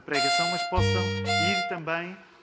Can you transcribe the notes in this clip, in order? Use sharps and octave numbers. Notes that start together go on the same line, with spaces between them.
F5
G2 A#4
F5